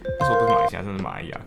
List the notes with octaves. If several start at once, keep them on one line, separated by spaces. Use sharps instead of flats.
C5
F5 C6 G6
A#4
F5 C6